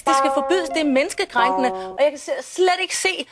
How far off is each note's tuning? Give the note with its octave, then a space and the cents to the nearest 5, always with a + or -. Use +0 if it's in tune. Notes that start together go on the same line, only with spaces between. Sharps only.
C#4 -40
F5 -25
F#3 +25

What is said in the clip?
Det skal forbydes, det er menneskekrænkende. Og jeg kan slet ikke se,